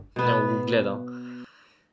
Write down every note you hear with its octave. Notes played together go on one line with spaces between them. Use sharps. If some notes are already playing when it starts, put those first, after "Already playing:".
B2 B3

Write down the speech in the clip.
не го гледал.